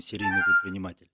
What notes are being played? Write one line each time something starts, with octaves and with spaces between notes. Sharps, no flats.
A5
G5
F6